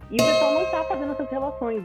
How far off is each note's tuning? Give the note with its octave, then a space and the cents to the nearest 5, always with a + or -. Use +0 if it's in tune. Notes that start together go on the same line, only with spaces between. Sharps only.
C5 +35 D#5 +40